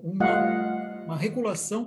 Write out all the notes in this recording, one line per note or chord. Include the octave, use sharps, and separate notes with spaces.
G3 A3 F4 D#5 F5 F#5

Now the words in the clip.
uma, uma regulação